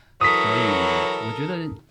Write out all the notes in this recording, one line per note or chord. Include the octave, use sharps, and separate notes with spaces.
E3 F#3 A4 A#4 D#6 B6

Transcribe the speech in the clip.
所以我觉得